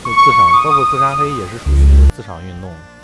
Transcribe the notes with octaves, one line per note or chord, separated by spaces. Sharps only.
C#6
D#6
C#2